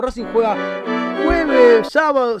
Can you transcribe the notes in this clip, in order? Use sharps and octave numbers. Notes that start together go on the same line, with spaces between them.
F#3 B3 D4
F#3 C#4 G4 B4 D5
F#3 B3 E4 A4 D5
C#4 G4 C#5
C#4 E4 G4 B4 D5